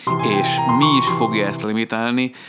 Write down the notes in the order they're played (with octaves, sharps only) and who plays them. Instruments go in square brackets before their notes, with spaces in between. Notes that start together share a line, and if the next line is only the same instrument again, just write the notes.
[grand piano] C3 E3 C6
G#5
G5
G#5
A#5
C6
C#6
C3 E3 C6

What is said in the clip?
és mi is fogja ezt limitálni,